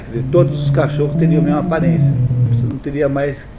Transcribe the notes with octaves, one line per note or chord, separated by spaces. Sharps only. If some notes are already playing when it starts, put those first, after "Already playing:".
C3
C#3
D3
C#3
D3
E3
F3
F3
E3
C#3
B2
B2
A#2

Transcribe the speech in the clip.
Quer dizer, todos os cachorros teriam a mesma aparência. Você não teria mais